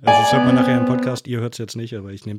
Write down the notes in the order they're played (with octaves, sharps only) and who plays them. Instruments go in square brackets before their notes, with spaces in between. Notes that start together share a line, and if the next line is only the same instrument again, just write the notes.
[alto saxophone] D5 [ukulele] G#5
[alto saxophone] B3
[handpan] C4